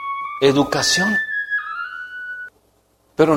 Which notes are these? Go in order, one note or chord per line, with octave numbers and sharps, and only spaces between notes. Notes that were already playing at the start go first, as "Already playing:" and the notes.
Already playing: C#6
D6
D#6
A6
G#6
D#6
E6
F6
F#6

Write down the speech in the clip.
educación, pero